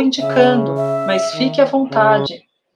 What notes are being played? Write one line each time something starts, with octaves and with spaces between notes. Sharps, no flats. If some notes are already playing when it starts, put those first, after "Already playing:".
C#3 E5
E5
D#3
C#3